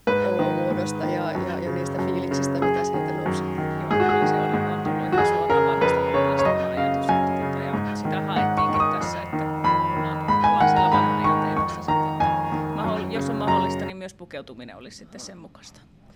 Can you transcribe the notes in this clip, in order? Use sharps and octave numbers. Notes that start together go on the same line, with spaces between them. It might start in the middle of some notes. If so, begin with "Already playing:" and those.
G#2 B4
D#3
G#2
D#3
F#2
C#3
F#2
C#3
F#2 G#4
D#3
F#2
D#3
G#2 G#4
F#4
G#4
D#3
G#2
D#3
F#4
F2 G#4
C#3 A#4
F2 B4
C#3 C#5
C#5
F#2 D#5
C#3 F5
F#2 G#5
C#3
G#2
D#3
G#2 F#5
C#6
D#3
C#6
D#6
F2
D#3
F2 B5
D#3
G#2 B5
G#5
D#3 F#5
A#5
G#2 B5
D#3 C#6
F2 C#6
D#3 A#5
F2 G#5
D#3
F#2
C#3
F#2 A#5